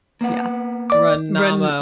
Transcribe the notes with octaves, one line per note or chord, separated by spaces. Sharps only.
A#3 B3 F#5
D5 D6